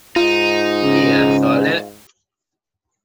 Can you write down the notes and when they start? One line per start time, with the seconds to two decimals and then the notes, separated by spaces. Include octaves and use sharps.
0.16 G#2 D#4 F4
0.83 C#3